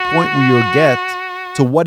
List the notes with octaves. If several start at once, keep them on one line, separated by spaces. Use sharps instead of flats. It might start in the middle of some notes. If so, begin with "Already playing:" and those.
Already playing: F#4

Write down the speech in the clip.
point where you'll get to what